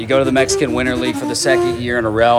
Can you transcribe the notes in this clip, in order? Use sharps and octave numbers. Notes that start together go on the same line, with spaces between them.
E4
E4
G4
G4
D#4
D4
E4
D#4
C#4
D4
F4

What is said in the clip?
You go to the Mexican Winter League for the second year in a row.